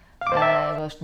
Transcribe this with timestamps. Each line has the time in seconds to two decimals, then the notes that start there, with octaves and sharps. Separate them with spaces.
0.21 F5
0.27 D6
0.32 C5
0.37 A5
0.42 E5